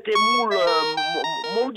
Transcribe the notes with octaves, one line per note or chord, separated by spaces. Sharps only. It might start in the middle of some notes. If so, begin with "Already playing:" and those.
C#6
E5
A#4
G5
A#5
A#4